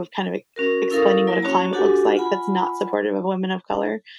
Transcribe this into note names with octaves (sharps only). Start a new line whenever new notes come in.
C#4 F#4 A#4
C#4 E4 A4 A#4 F5 D#6
F#3 A#3 E4
C#4 F#4 C#5 A5 A#5
D4 F#4 G4 A4 F#5 G#5
F4 F#5 G#5 B5